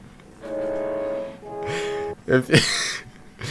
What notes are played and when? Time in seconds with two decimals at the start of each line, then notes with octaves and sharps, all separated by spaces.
0.43 A2 G#3 D#4 G#4 C#5
1.44 E3 G#3 C#4 G#4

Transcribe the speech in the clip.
if